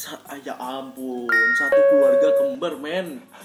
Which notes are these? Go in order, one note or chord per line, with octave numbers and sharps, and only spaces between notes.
F6 A#6
C#5